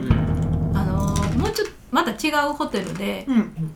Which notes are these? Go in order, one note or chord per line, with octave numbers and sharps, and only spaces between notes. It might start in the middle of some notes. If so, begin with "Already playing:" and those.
D#1 E2 G#2 D#3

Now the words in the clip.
んあのもうちょっとまた違うホテルでうん。